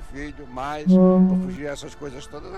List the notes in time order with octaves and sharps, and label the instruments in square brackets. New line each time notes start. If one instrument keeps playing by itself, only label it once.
[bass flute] F#3